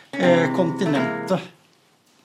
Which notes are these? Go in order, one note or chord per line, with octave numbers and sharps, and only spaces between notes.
C#4
C3 E3 G#3 C4
A3
C3 E3 G#3 A#3